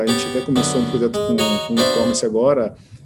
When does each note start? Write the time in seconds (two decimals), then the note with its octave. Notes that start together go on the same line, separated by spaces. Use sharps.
0.07 B3 G4 C#5 A5
0.56 F#2 D3 B3
1.14 G#3
1.38 F#4 C#5 D#5 A#5 C#6
1.77 B3 D4 F#4 C5 D5 E5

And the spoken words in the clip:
a gente até começou um projeto com, com e-commerce agora,